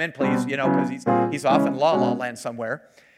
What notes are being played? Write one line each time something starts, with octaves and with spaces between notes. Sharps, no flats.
B2 G3 C4
C#3 F#3 B3 E4
A#2 G3 C4 F4 G#4
C#3 E3 G#3 C#4
B2 G#3 C#4 F#4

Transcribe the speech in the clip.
in, please, you know, because he's, he's off in la la land somewhere.